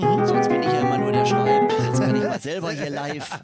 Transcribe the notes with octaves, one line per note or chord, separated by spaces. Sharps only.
B2 G#4
G#3 G4
F#4
B3 G4
B3 F4
B2 F#4
B2 G4
G#3
B2 G#4
G#3 G4
B3 G#4
B3
A4
B2
C3
G#3